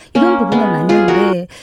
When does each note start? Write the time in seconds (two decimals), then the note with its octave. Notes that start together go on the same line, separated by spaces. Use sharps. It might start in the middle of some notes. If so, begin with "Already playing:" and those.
0.15 A#3 C#4
0.52 G#3 B3
0.89 F4 G#4
1.08 F#4 A#4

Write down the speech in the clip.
이런 부분은 맞는데